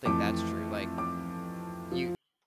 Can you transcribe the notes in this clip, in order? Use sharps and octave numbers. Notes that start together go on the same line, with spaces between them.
F2 E3 A3 D6
D6
F3